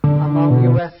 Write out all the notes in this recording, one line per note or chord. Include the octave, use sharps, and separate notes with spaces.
D3
B2